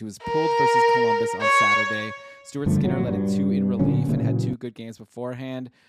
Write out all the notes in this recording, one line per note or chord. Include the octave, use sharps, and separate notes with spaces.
A#4
C#5
G2 D3 F3 A3
A#2 F3 F#3
G2
A#2 D3 F#3 C#4
A#2 C#3 E3 F#3